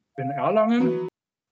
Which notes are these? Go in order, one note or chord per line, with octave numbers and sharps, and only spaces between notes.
F5
E3 F#3 B3